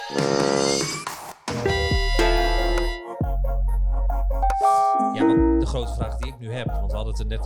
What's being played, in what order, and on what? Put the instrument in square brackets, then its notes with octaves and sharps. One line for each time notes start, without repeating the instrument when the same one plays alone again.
[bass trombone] C#2
[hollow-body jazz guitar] G4 [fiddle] F5 B5
[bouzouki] E3 F3 [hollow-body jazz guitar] F4 A4 E5
[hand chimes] G5
G#4 E5 G5 D6
C#4 E4 A#4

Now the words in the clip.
Ja, want de grote vraag die ik nu heb, want we hadden het er net